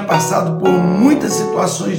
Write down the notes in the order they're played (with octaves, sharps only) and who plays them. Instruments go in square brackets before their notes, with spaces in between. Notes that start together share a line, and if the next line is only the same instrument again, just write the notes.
[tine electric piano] F#4 [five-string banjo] B4 A#5
[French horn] D2 [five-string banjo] C#4
[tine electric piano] F#4 [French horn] A4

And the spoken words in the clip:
passado por muitas situações